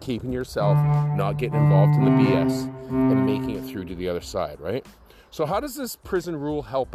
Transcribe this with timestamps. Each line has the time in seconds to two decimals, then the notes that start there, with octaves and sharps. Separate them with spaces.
0.60 D3
1.52 D3
1.99 C3
2.90 C3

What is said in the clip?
keeping yourself, not getting involved in the BS and making it through to the other side, right? So how does this prison rule help